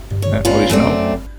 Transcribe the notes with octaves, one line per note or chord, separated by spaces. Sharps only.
C#5
A#2 C#4 F4 B4
F#2 A3 C4 D5